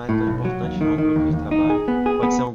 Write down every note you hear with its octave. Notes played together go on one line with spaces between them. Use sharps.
A2
B1
F#3
D#2
D#3
D#3
D#2
D#2
D#4
G#4
B3
G#4
B3